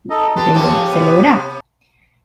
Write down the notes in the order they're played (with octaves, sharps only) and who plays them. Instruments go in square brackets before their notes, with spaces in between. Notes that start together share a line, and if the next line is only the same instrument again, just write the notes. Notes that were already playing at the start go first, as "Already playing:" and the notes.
[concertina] D#4 A4 D#5
[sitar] G4 [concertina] B4 A5 C6
[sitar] G#2 F3 C#4 [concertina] G4
[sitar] C3 B3